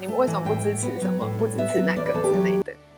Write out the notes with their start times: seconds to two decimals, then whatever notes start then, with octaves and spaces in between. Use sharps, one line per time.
0.08 A3
0.27 E3
0.45 A2 G5
0.64 A2
0.83 B3
1.02 F#3
1.21 A2
1.39 A2
1.58 B3 E5
1.77 F#3
1.96 E2 D5
2.06 B4
2.14 E2 A4
2.24 G4
2.34 F#3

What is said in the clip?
你们为什么不支持什么？不支持那个之类的？